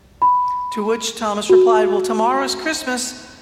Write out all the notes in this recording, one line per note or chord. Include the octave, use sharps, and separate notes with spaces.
B5
F#4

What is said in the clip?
To which Thomas replied, Well, tomorrow's Christmas.